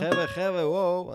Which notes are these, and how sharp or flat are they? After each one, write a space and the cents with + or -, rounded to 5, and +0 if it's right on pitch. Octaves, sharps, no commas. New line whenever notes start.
C#5 -5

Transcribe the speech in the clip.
חבר'ה, חבר'ה, וואו,